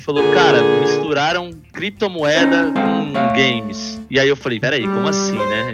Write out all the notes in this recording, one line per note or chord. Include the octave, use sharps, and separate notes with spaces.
A#2 D3 G#4
C#4 D#4 C5
G#3 C4 A4 F5
A3 C#5 F5
G3
C5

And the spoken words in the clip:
falou, cara, misturaram criptomoeda com games. E aí eu falei, peraí, como assim, né?